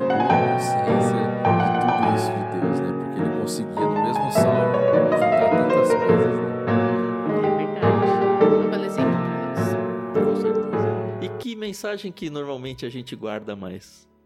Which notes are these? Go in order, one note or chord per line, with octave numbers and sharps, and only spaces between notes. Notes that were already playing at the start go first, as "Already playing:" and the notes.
Already playing: C#3 F#3 A#3 C5
F#5
G#5
B2 F#3 A3 G5
B2 G3 A#3
A#2 F3 A3 G5
F#5
F#5
G5
A2 F#3 A3 G#5
C#3 F#3 A#3
D#3 F#3 A#3
D#3 G#3 A#5
A5
G#5
B2 G3 A#3 E5
B4
C#5
C#5
D#3 F#3 A#3 D5
D#5
F5
E5
A#4
D#3 F#3 A#3 B4
C5
A#4
A#4
B2 F#3 A#3 A4
A#2 F#3 A#3
D#3 G#3
G4
A#2 G3 A#3 G#4
G4
G4
D#3 G3 A#3 A4
C3 F3 A#3
A#2 F#3 A3
D3 G3 A#3 A4
A4
A2 F#3 A3 G#4